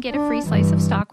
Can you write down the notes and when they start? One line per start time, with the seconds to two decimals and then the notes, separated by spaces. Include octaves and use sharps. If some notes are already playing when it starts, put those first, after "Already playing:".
0.11 D4
0.46 G2 E3